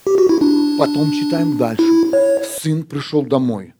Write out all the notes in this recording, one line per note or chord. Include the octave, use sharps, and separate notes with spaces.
G4
F#4
E4
D4
E4
C#5